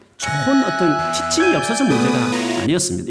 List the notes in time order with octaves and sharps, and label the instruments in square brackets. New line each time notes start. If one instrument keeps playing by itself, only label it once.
[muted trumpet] E5 [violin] G#5 F#6 [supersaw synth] A#6 [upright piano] C#7
[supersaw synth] E2
[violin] D5 G#5 [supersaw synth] G6 [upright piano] G#6 D#7
[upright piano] B2 A3 [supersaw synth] B4 D#6
[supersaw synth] E4 F4 A#5 [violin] C#5